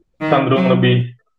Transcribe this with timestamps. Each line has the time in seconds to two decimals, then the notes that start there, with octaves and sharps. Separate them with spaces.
0.21 D#3
0.56 F#3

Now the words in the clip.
cenderung lebih